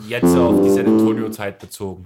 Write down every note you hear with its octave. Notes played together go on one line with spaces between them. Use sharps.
F2
G#2
G2
A2